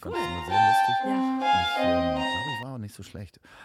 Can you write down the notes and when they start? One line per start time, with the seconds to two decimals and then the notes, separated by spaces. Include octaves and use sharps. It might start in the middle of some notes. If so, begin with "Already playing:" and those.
0.12 F4 A#5
0.49 G5 A5
1.01 C4
1.41 F5 G#5
1.76 C4 D#5
2.18 A#5